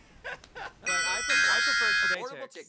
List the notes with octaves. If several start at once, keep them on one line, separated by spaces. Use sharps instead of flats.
E6 F#6 B6 D#7
F6 G6 G#6 A#6 C7 D#7
E6 G#6 A#6